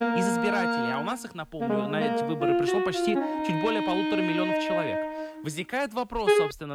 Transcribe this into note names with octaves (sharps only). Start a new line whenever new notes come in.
A#3
A#3
G#3
G#3
A#3
F4
F#4
F4
C#4
D#4
G#4